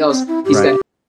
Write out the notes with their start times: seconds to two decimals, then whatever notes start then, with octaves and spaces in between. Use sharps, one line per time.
0.11 C4
0.28 E4
0.45 G4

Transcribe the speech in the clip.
else, he's right. got